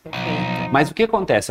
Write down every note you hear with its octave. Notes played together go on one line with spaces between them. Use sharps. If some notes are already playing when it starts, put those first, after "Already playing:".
B1 F3 D#4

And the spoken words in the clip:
Perfeito. Mas o que acontece?